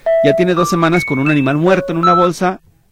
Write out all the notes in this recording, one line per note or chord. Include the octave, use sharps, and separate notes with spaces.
E5
D6
C#7
E7
C#5
E6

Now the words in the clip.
ya tiene dos semanas con un animal muerto en una bolsa,